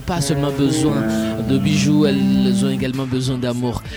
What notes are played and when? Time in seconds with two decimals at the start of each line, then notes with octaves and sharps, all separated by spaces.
0.16 C#3
0.65 D#3
0.88 A2
1.47 G2
2.05 G3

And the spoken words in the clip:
pas seulement besoin de bijoux, elles ont également besoin d'amour.